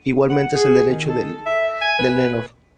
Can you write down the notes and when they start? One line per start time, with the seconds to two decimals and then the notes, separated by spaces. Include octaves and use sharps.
0.29 F#5
0.55 G#4
0.88 D#3
1.09 A4
1.46 E5
1.81 G#5
1.99 B4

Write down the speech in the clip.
Igualmente es el derecho del, menor.